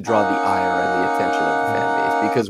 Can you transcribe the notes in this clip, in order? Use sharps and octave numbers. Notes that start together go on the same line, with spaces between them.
A#3 C#4 D#4 F#5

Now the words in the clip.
draw the ire and the attention of the Mhm. fan base because